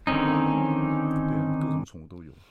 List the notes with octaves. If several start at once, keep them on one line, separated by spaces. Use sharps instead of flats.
D3 D#3 C4 C#4 D#4